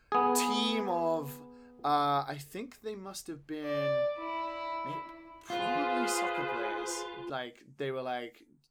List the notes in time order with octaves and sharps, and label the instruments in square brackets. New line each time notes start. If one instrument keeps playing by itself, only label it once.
[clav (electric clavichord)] B3 G#4
[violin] D5
E4
[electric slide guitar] F4 [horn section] G#4 B4 C5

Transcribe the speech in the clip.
team of uh, I think they must have been maybe, probably soccer players. Like they were like